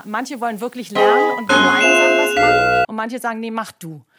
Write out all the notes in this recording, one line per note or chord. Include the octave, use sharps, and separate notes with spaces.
B3 G#4 D#5 B5
F#2 A#3 C4 G#4 C6 F#6
F4 C5 E5 E7 F7
B1 F5 B6